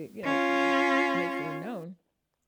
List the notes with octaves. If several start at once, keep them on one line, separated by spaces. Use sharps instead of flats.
C#4 F4